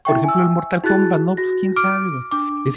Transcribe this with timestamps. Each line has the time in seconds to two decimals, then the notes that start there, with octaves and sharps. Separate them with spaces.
0.05 E4 E5 G5 C#6
0.24 G#5 E6
0.84 E4 F#4 G#4 F#6 A6
1.37 F#4 A#6
1.76 D6 F6 D7
2.31 D4 D6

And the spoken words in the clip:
por ejemplo, el Mortal Kombat, no, pues quién sabe, güey. Es